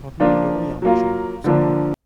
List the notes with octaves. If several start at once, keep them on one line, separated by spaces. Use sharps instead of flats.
F3 A#3 D4 F4
F#3 A#3 F4
D3 F3 A#3 D4